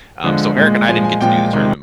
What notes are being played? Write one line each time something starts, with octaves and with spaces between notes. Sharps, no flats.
D3 F3 G#3
A#2 G#3
A#2 F3 G#3 G#5
G#5
A#2 F3 G#3 G5
C3 D#3 G#3